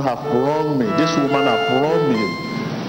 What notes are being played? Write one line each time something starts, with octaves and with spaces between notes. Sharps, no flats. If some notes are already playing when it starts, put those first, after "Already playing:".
A4
E3 E5
A4 F5
F3 A4
C6